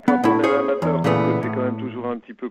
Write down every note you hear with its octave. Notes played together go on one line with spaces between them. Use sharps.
B3
A2 E4
G#4 C5 C#5
E2
A#2 C#3 E3 A3 B3
A2